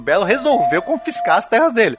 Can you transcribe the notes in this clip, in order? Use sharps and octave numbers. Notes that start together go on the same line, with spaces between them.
D5
E5
F5
E5
F5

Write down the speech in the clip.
Belo, resolveu confiscar as terras dele.